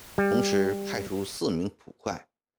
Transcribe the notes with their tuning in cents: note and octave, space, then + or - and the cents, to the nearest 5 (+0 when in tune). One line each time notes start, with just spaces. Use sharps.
G3 +20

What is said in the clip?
同时派出四名捕快，